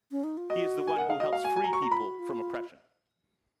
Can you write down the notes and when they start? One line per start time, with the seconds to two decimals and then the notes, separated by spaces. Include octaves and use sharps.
0.11 C#4
0.24 D#4
0.37 F4
0.50 F#4 D#5
0.87 G#5
0.96 A#4 F#5
1.09 G#4 F5
1.20 F#4 D#5
1.33 F5
1.44 G#5
1.56 G#5
1.64 A#5
1.73 C#6
1.82 A#5
1.91 F4 B5
2.05 F#4
2.19 F4